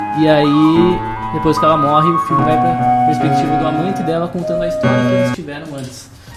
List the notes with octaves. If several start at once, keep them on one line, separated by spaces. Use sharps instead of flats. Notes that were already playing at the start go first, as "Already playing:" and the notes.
Already playing: G#2 G#5
D#6
C#6
B5
A2 A5
B5
D#6
C#6
C#3
B2 F#5
B2
C#3
D#5
B2 C#5
D#5
C#5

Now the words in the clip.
E aí, depois que ela morre, o filme vai pra perspectiva do amante dela contando a história que eles tiveram antes.